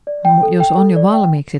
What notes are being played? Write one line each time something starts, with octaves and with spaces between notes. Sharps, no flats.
D5
G5
A4
G5
A4
D5
G5